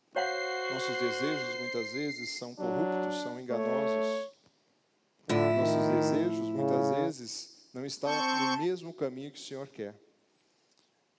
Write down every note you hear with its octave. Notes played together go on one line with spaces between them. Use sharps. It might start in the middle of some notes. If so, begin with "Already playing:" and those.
F#4 C5 C#5 F5 F#5 C7
F#3 D4
A3 C#5
A2 D3 F3 E4
D#3
C#3
C4 A5 C#6 G6